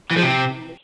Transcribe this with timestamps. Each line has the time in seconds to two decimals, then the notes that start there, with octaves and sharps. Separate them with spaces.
0.11 E3
0.17 F3
0.23 C3